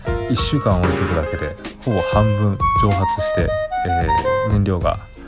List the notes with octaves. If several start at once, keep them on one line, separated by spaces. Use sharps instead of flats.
F4 A#4 E5
A#4 C#6 E6
G2 A#2 C#3 F#3 G3 A#3
G#4 C5
C5
C#6
F5
A#5
D#5
D#5
F#5
F#5
A#5
C5